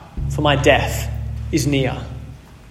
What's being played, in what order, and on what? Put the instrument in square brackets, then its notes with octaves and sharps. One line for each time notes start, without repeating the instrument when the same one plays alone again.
[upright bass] C#2 A2